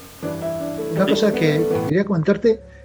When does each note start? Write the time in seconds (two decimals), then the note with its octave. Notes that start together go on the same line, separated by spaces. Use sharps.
0.22 E3 D4
0.26 G2
0.42 E4
0.60 D4
0.78 A3
0.97 G3
1.15 A3
1.34 B3
1.46 A3
1.58 A3
1.70 A2 E3 B3